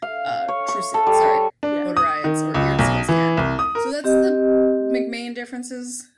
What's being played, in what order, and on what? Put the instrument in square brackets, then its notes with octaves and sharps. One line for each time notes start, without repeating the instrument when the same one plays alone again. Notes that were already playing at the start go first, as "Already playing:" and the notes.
[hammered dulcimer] F5
C#5
C#6
A4
G3
C#5
[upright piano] D4
D#6
D#3
C#2
B1
E3
C2
D#6
A#4
[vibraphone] C4 G4 D#5